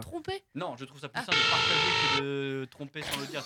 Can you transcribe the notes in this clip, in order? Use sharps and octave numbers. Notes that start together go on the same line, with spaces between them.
A4 A#4